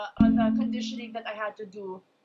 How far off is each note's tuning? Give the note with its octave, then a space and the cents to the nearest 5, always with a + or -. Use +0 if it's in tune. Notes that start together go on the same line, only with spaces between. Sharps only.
A3 +10 C4 +20